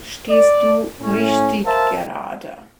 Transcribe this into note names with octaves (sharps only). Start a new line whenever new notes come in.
D5
A2 C#4
A#4 C5 E5 F5 A5